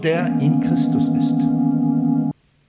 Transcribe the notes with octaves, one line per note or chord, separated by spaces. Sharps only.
D#3 E3 G#3 A#3 B3 C#4